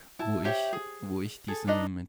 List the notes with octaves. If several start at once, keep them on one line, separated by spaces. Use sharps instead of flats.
E4 A5
G4 C5 C#5 E5
G#4
G#4 A4
D4 D#4 B4 D#5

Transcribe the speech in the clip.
wo ich, wo ich diesem,